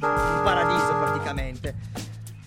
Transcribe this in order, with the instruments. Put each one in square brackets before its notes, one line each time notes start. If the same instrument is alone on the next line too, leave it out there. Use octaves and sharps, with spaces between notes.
[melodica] D4 G#4 A#4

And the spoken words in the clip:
un paradiso praticamente.